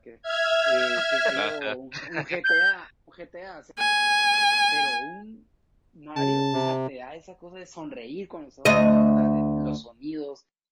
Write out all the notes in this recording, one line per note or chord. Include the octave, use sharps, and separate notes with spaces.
E5 F6 G#6
G6
G#5
C#3 A5
C3
D2 D#5